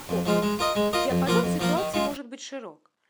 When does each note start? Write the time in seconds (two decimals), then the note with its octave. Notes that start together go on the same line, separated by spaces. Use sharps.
0.09 F2
0.26 F3 G#3 F4
0.42 G#3
0.59 F4 A#4 D#5
0.76 G#3
0.93 F4 A#4 D#5
1.10 F2
1.26 F3 A#3 F4 A#4
1.43 F2
1.60 F3 A#3 F4 A#4
1.77 D#3
1.94 G#3 F4